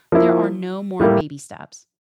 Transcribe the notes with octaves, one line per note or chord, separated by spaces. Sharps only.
F3 A#3 E4
A2 G3 A#3 E4